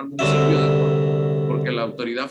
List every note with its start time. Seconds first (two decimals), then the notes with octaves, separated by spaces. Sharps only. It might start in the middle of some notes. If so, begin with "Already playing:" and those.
0.19 C2 D3 F#3 E5